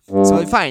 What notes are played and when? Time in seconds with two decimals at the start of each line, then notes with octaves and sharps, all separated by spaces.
0.11 G2